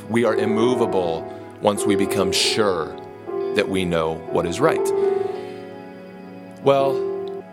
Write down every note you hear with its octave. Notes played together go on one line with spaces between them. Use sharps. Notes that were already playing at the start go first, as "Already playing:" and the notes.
F4 G4
F#4 G#4
E4 F#4
D#4 F4
E4 F#4
F4 G4
F4 G4
G#4
A4
F#4 G#4
F4 G4
E4 F#4
E4 F#4
F4 G4
A4
G#4
G4
F#4 G#4
F4 G4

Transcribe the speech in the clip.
We are immovable once we become sure that we know what is right. Well,